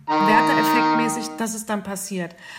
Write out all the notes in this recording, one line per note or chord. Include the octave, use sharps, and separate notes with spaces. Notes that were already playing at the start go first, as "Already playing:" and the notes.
D#3 A#5